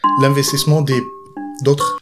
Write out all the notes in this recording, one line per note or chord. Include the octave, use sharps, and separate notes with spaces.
D4 C6
G4
G4
D4
B4 C#6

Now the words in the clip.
l'investissement des, d'autres